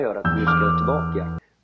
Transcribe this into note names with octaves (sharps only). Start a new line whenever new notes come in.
E2 E6 G6
D6 F6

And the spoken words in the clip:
gör att nu ska jag tillbaka.